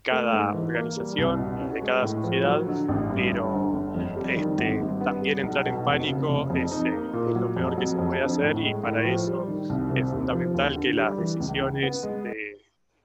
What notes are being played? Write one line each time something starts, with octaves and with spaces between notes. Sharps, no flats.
A3
G#2
E3
A#3
G3
C2
B2
C#4
G#3
A2
F3
F#3
D3
A1
G2
G1
D3
G1
F2
G3
D#3
G#1
G2
B3
G3
B1
B2
F1
C#3
F1
F2
D#4
A#3
A#2
F#3
F2
F#3
F2
D3
A2
G#3
A2
F3
G3
D#3
C2
C3
D#2
F3
D#2
D3
G3
E3
C#2
C#3
B3
G#3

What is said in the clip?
cada organización y de cada sociedad, pero este, también entrar en pánico es, eh, es, lo peor que se puede hacer y para eso es fundamental que las decisiones de,